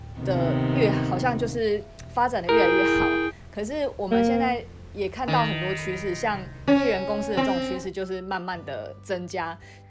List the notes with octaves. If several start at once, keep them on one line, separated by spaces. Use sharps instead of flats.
C3 D#3 B3
E4 G#4 A#4 G5
A#3
D#3
C#4
C4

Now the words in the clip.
的越好像就是发展的越来越好。可是我们现在也看到很多趋势，像艺人公司的这种趋势就是慢慢的增加。